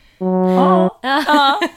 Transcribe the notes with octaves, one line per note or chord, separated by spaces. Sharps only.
F#3